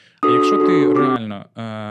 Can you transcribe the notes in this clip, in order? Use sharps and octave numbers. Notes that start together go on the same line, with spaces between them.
D4 F#4 A4 D#6
D4 F#4 A4
C4 G4 D6